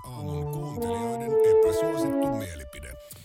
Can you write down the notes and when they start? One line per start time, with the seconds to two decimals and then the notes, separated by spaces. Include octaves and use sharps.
0.17 D3
0.77 A#3
1.27 A4
1.65 E4
2.00 C#4